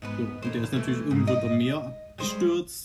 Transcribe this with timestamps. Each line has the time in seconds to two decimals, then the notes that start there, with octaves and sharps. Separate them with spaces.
0.02 G#2 B3 B4
0.42 D#2 A2 C5
0.72 E3 A3
1.11 G#2
1.27 D#5
2.18 G3 G#3 C5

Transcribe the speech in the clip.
So, und der ist natürlich irgendwo über Meer abgestürzt.